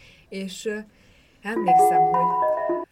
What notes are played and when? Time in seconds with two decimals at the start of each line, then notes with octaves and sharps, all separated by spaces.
1.56 F4
1.68 F#5
1.79 G#4
1.95 F#5
2.14 B5
2.30 B5
2.42 D#5
2.57 E5
2.69 F4